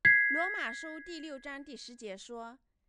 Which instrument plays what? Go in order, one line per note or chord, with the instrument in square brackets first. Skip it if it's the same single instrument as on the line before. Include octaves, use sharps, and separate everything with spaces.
[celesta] G#6 B6 C7